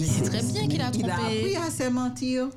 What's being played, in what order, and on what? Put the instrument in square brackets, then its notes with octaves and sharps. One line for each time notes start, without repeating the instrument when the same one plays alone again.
[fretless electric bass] G#2 B2 G3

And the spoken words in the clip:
Mais C'est très bien qu'il a Il a appris trompé. à se mentir.